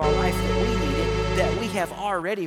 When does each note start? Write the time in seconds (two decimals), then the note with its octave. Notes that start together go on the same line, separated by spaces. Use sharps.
0.02 G#1 F#3 A4